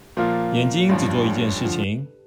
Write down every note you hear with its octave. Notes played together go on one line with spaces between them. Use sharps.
A#2 F3 A#3 F4
A1 G2 F3
D3 F3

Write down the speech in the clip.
眼睛只做一件事情，